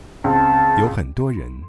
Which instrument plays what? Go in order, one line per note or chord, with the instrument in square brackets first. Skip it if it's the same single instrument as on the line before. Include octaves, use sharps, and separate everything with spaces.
[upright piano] C#2 C4 [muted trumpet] A5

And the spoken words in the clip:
有很多人